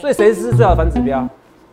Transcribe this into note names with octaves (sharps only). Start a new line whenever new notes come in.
F4
B2
B1
B3